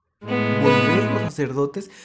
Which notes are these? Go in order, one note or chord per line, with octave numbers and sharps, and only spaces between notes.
A2 G#3 B3
B3 B4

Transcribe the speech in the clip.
volver los sacerdotes.